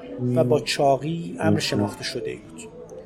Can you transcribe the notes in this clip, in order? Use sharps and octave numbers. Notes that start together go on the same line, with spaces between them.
B2
G#2
G#2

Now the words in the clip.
و با چاقی امر شناخته شده بود.